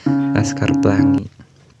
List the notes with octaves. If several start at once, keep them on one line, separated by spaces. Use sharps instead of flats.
C#3
C#3
C#3
C#3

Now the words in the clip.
Laskar Pelangi.